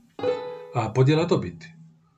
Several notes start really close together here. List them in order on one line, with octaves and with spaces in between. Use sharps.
G#4 B4 A4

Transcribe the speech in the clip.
A podjela dobiti.